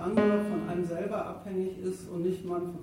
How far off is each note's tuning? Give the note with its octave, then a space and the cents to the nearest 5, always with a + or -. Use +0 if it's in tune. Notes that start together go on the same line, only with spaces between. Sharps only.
G#3 +10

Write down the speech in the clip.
andere von einem selber abhängig ist und nicht man